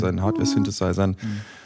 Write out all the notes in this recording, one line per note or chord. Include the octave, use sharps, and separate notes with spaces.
E4
C#4